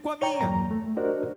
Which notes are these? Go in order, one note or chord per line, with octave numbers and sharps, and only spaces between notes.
C#5 D5 G5 A#5
E2 G2 F#3 A#3 A#5
A3
D4 F#4 A#4 C5 D5 D#5